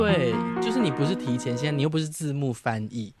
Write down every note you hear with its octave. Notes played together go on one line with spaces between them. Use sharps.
F3
A#3
F#4
D#4
B3
D#4
B4